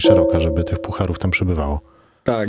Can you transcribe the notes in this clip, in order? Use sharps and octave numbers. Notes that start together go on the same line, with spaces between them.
E4 C5 C#5